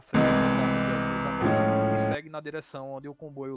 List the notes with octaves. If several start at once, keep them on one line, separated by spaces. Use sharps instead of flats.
C2 C3 E3 G#3 B3
A2 F3 G#3 C#4